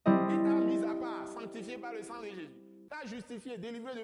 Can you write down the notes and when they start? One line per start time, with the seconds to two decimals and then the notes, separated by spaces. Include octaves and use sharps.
0.06 G3 C4 E4 D#5